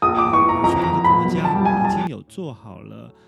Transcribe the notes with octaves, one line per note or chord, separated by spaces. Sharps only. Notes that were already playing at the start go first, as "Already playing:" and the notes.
A#1 D#6
D6
E3 C#6
A#5
F2 A#5
A#5
F3
B5
B1
A5
G3
G#5
A5